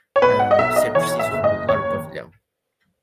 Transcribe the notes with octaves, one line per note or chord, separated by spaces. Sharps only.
C#5
B1 B4
F#5
D#5
B1 E5
D#5
E3 C#5
E5
F#1
D#5
D#2 C#5